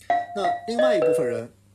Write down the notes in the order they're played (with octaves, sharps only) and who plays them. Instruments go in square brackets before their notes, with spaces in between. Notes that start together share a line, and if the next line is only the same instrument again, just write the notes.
[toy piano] F5
F5
D#5
B4